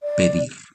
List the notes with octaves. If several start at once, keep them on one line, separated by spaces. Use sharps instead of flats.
D5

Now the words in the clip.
pedir.